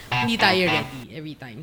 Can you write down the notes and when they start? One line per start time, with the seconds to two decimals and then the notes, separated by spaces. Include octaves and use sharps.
0.12 B2
0.40 A2
0.68 A2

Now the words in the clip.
hindi tayo ready every time?